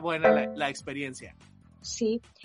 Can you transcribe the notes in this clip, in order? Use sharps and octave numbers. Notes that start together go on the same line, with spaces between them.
A3 C5 E5 F#5 A6 B6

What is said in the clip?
buena la, experiencia? Sí.